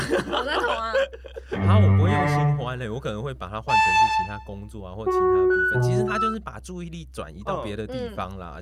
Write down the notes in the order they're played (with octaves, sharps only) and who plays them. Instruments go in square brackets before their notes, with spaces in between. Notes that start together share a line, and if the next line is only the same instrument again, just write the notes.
[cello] G2
D3
[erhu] A5
[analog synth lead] F#4
F#6
B2
E6